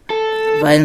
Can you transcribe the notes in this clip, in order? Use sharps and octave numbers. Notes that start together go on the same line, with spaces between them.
A4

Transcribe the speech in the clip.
weil